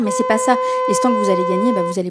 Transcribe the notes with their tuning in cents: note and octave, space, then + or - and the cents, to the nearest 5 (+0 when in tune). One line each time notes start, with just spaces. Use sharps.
C5 -45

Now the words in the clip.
mais c'est pas ça. Et ce temps que vous allez gagner, bah, vous allez